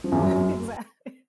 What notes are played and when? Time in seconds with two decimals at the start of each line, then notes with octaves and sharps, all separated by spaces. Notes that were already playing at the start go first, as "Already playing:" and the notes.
0.04 F3
0.12 E2
0.20 F#2